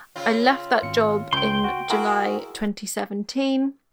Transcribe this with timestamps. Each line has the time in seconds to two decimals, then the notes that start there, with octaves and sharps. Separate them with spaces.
0.16 C#3 C4 F4
0.83 G#1 C#7
1.33 C#2 G5 C6 G6
1.64 F#4
1.90 E4 F#4 G#4 A#4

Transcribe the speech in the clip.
I left that job in July 2017